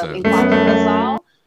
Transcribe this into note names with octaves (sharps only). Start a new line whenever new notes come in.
F#2 A3
B3
A3
A3